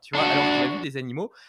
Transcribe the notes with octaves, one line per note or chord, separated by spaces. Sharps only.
D4 F#4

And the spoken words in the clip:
tu vois, alors qu'il a vu des animaux